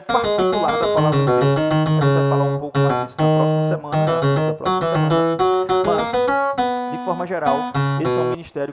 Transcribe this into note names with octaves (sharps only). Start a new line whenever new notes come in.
A#3
G#3
F#3
G#3
A#3
G#3
D#3
C#3
B2
C#3
D#3
D#3
D#3
C#3
C#3
B2
D#3
D#3
E3
C#3
D#3
F#3
E3
D#3
E3
F#3
F#3
G#3
A#3
B3
C#4
B3
B3
C#3
B2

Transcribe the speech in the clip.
particular da palavra de Deus. A gente vai falar um pouco mais disso na próxima semana, é assunto da próxima semana, mas de forma geral, esse é um ministério